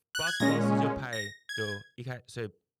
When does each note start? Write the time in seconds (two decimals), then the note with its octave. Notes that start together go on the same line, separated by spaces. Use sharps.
0.15 F#6
0.27 G#6
0.40 A#2 G#3 C#4 A#6
1.13 A#6
1.49 G#6